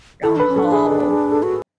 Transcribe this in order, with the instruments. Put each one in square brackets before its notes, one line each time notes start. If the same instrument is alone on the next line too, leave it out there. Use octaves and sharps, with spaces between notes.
[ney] E4 [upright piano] A4
[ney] D4 [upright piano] B4
[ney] C#4
[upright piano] A4
[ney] D4
[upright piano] G#4
A4
G#4
A4
[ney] F#4